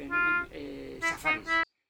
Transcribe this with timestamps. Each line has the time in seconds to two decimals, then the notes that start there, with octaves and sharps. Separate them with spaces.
0.11 F4
1.02 E4
1.25 D#4
1.48 E4